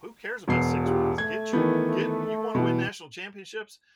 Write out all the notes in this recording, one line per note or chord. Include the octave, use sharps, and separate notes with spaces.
E1 B2 C7
D4 F4 G4
A3 G#6
D#3 E3 B3
B2 E3